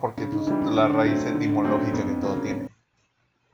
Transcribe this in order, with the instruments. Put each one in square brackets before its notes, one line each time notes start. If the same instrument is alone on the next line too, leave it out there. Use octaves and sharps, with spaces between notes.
[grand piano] C#3 [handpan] D4
[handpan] D#4
[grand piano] E3 G3 [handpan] D4
[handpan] C#4
[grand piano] D3 [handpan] D4
[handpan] C#4
[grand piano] F#3 A3 C4 [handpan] D4
[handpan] D4
[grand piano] D3 [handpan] D#4
[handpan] D4
[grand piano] F#3 A3 C4 [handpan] D4
[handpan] C#4
[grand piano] F2 [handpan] B3
[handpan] C4
[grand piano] C#3 F#3 A#3 [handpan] C4
[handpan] C#4
C4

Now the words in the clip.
Porque pues la raíz etimológica que todo tiene.